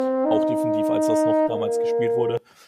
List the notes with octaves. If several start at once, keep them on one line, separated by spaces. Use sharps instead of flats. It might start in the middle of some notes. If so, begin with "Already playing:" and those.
Already playing: C4
D#4
A#3